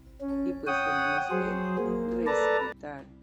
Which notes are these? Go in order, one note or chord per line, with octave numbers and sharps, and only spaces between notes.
C#4
C#5 F#5 G5 D#6
F#3 G#4 C5
A#3
A4 B4 D5 A5 A#5